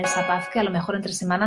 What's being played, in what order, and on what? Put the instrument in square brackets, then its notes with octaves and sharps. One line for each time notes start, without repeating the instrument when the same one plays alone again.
[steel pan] C#5 F#5 G#5